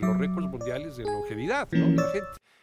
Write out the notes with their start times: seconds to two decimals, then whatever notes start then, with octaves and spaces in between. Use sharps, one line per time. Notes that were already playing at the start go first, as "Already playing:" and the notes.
0.02 F#3 E5 D6
0.61 D5
1.05 G#4 G#5
1.73 E3 F3 A#3 C#4 A#4
1.98 C#5 D5 E6 A6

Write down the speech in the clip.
los récords mundiales de longevidad, ¿no? La gente.